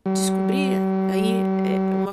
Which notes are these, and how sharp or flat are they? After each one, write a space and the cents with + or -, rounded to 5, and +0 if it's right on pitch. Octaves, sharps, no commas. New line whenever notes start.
G3 -45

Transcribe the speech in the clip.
descobri, aí é uma